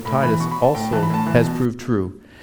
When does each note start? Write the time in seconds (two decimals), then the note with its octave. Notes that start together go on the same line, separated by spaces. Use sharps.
0.05 A2 B5
0.23 E3 B5
0.40 B2 C#6
0.51 B5
0.63 A5
0.75 A2 G5
0.92 E3 A5
1.03 B5
1.10 A2 A5
1.27 E3
1.44 B2